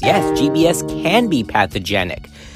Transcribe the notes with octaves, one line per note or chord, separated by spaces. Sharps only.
D#3 D#4 G4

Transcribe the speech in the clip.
Yes, GBS can be pathogenic.